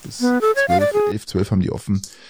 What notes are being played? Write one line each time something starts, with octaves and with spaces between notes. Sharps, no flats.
B3
A4
C#5
F5
D5
G#4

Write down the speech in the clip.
bis 12, 11, 12 haben die offen.